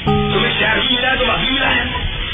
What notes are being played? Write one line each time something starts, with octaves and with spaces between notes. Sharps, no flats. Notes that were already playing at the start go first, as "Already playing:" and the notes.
D3 G#3 G#4 G5 D#6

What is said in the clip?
تمہیں شہر بھی ملا ہے تم ابھی ملا ہے۔